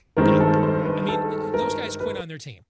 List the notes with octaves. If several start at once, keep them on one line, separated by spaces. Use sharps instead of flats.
G2 D#3 G#3 C4 A#4
A4
C5
B4
A4
A#4
B4